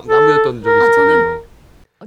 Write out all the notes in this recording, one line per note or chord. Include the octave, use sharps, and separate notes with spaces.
A4
A#4